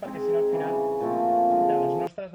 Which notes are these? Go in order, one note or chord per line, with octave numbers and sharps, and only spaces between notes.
G#3 C4 D#4 G#4
C#3 E3 G3
A#2 F3 A3 C4
D3 F3 G#3